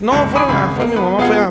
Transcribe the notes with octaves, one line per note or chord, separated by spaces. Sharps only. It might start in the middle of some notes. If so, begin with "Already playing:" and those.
G1 C#2 A4
C#5 G#5 B5 D#6
G#1 C#3 B5
A#3 B3
B3 B4
F1 B3 F4 G#4 F#5 C7